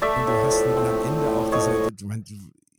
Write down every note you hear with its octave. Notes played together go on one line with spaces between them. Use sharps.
A3 D5 E5
A2
F3
C4
A3
A2
F3 C#5 D#5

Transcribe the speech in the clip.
Und du hast, ne, und am Ende auch dieser, du mein,